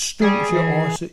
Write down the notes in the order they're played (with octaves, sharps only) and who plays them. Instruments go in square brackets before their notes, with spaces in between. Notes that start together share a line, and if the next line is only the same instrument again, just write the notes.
[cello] G3 [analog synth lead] G#4
[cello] E3